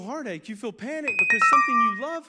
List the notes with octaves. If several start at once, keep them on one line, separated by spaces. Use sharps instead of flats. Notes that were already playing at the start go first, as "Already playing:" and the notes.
D#7
D#7
A#6
E6
D6